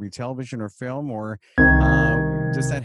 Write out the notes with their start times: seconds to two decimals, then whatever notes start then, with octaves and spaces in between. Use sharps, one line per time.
1.58 C2 C3 D#3 G#6